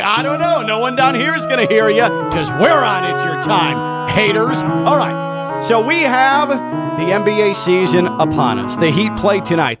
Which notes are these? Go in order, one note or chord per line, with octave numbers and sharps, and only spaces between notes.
D#3
E5
D#5
E5
E3
D#5
C#5
D#3 C#5
E3 B4
D#3 A4
G#4
F#4
C#3
C#3
D#3 B3
E3 A3
D#3 F#3
E3 C#4
C#3 D#4
B2 D#4
C#4
D#4
D#3 E4
D#3
C#3
A3
C#4
B2 B3
A2
D#3
B2 B3
A3
G#3
A2 G#3
G#3
G#3
B3
C#4
B3